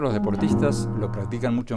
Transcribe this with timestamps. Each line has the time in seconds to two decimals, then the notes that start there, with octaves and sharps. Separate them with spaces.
0.10 G#3
0.22 G3
0.38 G#2
0.50 A#2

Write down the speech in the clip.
los deportistas lo practican mucho